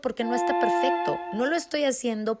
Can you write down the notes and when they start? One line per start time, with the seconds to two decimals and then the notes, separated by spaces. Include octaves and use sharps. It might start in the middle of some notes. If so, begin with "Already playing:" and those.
0.23 F4 A5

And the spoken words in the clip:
porque no está perfecto. No lo estoy haciendo